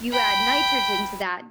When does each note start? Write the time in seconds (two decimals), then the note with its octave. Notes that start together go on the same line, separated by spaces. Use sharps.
0.12 G5 B5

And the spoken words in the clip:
you add nitrogen to that